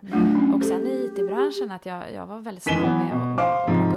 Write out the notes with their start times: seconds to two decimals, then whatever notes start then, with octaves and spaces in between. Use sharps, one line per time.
0.12 F#3 A3 D4 F4
0.35 C#4
0.61 G4 A4 C5
2.66 D#3 E3 B6 D#7 E7 G7
2.79 E3 F#3 B3
3.11 B2
3.38 C5 F5 D6
3.67 G#2 C3 F3